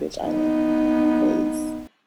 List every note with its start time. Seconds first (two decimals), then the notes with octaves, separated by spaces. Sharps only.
0.24 B3 D#4